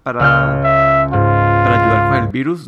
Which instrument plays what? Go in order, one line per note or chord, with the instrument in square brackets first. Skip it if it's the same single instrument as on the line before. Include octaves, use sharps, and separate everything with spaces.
[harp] C#2 F6 G6
[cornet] E5
[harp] G#2 [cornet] F4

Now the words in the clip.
para, para ayudar con el virus.